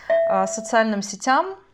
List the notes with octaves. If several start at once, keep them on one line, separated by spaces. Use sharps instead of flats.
E5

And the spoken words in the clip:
э, социальным сетям,